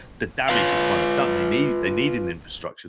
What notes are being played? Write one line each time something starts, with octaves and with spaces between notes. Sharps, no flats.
F4 B4 F5